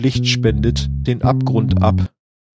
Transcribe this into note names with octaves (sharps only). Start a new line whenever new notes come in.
B2
C#2
C3
F#2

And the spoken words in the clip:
Licht spendet, den Abgrund ab.